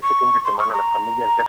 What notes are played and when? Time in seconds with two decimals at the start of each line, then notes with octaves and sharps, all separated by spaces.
0.03 C#6
0.45 C6
0.59 C#6
0.73 A#5